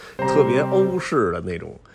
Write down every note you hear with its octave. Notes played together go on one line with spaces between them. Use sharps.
C3 G3 C5 A#5